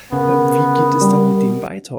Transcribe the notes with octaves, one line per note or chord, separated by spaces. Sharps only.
C#3 B3 A#4
G3